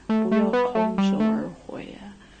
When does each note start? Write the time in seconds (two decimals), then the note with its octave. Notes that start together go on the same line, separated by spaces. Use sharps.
0.09 A3
0.31 A3
0.53 B3
0.75 A3
0.98 G3
1.20 A3